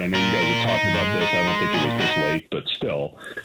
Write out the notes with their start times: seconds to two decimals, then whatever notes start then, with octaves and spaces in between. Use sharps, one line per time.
0.14 A#2 A#4
0.41 A#2
0.67 D#4
0.94 G#3
1.21 D#4
1.47 G#3
1.74 A#2 G#4
2.00 D#4 F#4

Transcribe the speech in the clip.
I know you guys have talked about mm-hmm. this. I don't think it was this late, but still,